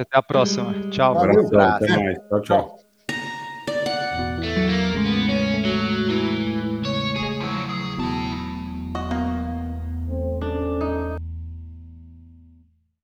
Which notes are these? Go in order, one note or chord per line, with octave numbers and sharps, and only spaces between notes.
G3 G#3
A#5
D5
F#5
A3
A#3
B3
C#4
F#3
E3
C#5
G#4
F3 F#3
G#4
E4 A5
F#4 D#5
A#3 B3
A3 C4 C5
C#4 D4 A4
D#4